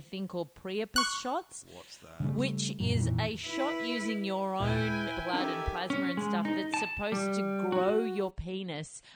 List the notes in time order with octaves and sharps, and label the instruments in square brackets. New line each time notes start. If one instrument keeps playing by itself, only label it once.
[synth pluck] C#6 F#6
[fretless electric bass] C#3 G3 A3
G2 A#2 F#3
F2 A#2 D#3 E3
[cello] E4 B4
[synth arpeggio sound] D#2 A#2 [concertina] E4 [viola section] B4 G5 G#5
[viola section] D#3 A4 E5 [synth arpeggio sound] C#4 D#4 [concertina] G4 G#5
[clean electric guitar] C#4
G#3
D#4
A5
G3
F#4